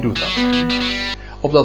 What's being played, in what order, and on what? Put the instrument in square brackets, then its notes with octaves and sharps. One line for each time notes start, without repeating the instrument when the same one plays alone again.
[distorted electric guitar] E3
F#3
[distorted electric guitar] G3 [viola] B3
[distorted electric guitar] E3
G3
F#3
G3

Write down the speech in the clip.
doet dat. Opdat